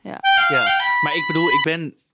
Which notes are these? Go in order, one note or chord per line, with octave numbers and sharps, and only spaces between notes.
G5
F5
F5
G5
B5
B5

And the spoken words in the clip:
Ja. Ja, maar ik bedoel, ik ben,